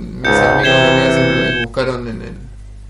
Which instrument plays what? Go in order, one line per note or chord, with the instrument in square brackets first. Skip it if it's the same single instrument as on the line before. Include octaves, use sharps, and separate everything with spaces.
[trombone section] C#2 G#2 [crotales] G6 C#7
[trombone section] C3 E3 [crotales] G#6 E7 G7
[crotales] C#7